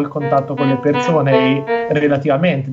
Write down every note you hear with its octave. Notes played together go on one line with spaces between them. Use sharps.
A#3
B3
B3
A3
A#3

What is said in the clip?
il contatto con le persone e relativamente